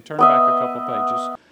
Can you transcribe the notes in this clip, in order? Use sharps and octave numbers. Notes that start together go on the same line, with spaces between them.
B3 D#5 E5